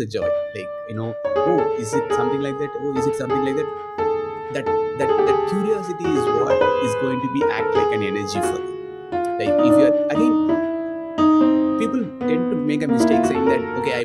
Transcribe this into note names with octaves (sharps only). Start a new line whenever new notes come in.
D5
C#5
G#4
G#4
A4
A#4
G#4
A4
G#4
A4
A4
A4
G#4
G4
G#4
F#4
G#4
G#4
G#4
C5
B4
A#4
A4
G#4
F4
F#4
F4
D4
D#4
D4
D#4
E4
D#4
C4
B3
A#3
E4
F4
F#4
A4
A#4